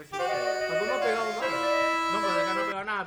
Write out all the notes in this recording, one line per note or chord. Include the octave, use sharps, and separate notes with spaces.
G4
F#4 C5
D#5
D5
D#5
D#5
D#5
D5
F4 C#5
E4 C5
D5
D5
D#5
D5
C5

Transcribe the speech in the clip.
Es este. Acá no ha pegado nada. No, pues acá no ha pegado nada.